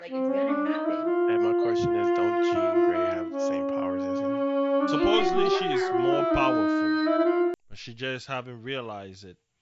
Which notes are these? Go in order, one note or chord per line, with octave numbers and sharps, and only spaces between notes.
C4
C#4
D4
D#4
E4
F4
E4
F4
E4
C#4
D4
F4
F#4
G4
F#4
F#4
F4
E4
D#4
E4
E4
F4